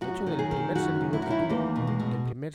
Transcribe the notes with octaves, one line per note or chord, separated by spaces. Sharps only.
F#2 F#4
D#3
G#4
D#3
F#2 F#4
F#2
E4
F#4
D#3 E4
E2 A#3
B2
G#3
B2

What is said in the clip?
de hecho del primer servidor que tuve, del primer